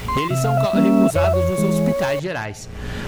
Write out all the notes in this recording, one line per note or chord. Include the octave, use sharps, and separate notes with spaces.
C6
C3 E5
F5
E5
G3 A#3 C#4
F2 C#5
E5
C#5
E3 G#3